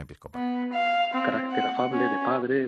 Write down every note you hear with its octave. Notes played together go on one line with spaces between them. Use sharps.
B3
F5
C4
F#5
C#4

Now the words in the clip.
episcopal. Carácter afable de padre,